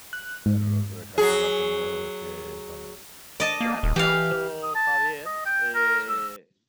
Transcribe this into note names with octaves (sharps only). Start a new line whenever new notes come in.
F#6
G#2
F#3 G#4
D5 D#5 A5
A#3
D#1
E3 G4 F5
D#6
A5
D#5
G5
A#4
E6